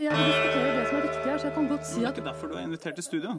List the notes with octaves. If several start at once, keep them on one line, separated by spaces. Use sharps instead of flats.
D#2 A3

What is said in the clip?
Jeg vil diskutere det som er viktig her, så jeg kan godt si at Men det er ikke derfor du er invitert til studio.